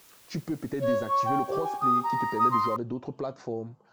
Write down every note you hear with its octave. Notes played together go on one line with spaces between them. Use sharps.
C#5
C#6
G5
G4
G#5
D#6
A#5
D#6
C6